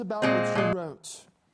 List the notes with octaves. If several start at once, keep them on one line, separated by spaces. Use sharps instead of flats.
A#2 G#3 C4
A#2 G#3